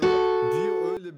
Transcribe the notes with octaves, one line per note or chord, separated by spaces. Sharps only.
F#4 A4